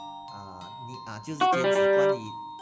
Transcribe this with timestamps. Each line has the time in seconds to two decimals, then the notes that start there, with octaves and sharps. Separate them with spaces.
1.41 F#4
1.53 F3
1.64 G3
1.75 G3